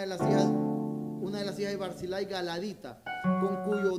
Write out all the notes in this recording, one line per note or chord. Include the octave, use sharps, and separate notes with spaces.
D3 F3 A3 C4 F4 F#4
F#5
F#3
F6